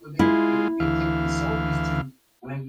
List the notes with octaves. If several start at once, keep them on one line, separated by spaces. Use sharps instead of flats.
G#3 E4 F4
D2 E3 F5